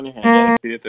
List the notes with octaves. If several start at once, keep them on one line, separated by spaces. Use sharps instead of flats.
A#3